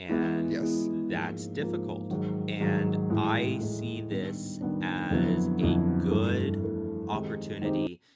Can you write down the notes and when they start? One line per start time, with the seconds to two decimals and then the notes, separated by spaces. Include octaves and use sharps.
0.09 E3 G#3 B3 E4
0.60 E3 G#3 B3 E4
1.09 G#2 F3 A#3
1.59 G#2 F3 A#3
2.10 G#2 D#3 F#3
2.60 G#2 D#3 F#3
3.10 A2 E3 G#3
3.60 A2 E3 G#3
4.11 D#3 G3 B3 D4
4.61 D#3 G3 B3 D4
5.11 F2 D3 F#3 B3 E4
5.61 F2 D3 F#3 B3 E4
6.11 G2 E3 A3
6.61 G2 E3 A3
7.12 D#3 G#3 C4 D#4 G4
7.62 D#3 G#3 C4 D#4 G4